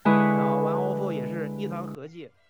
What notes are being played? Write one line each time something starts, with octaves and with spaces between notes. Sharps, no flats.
D3 G#3 E4 B4 C#6 D#6